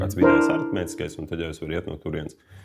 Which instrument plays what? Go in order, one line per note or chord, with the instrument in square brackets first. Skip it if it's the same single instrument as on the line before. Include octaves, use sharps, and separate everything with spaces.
[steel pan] D4 E4 A#4 C5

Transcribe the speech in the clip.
kāds mm -hmm. vidējs aritmētiskais, un tad jau es varu iet no turienes.